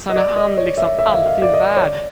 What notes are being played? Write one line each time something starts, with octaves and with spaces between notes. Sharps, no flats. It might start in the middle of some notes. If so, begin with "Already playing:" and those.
D#5
D5
D#5
C#5
E5
E5
F5
E5
F5
D5
D#5
C#5
D5